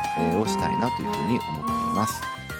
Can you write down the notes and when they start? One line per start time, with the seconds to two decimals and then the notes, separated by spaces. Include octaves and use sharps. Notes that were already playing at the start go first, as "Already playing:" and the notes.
Already playing: G#5
0.16 A#3
0.45 G3 A#5
1.03 G#3 A#5
1.62 A#3 C#6
2.14 A#5
2.20 C6